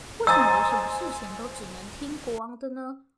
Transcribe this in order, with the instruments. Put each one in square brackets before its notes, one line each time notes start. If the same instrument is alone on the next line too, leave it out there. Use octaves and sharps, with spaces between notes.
[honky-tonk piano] C5 G#5 A6 [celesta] D#5 A#5 D#6 [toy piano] E6